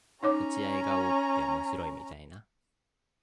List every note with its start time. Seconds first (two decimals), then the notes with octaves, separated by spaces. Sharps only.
0.23 C#4 D#4 C#5 A#5 D6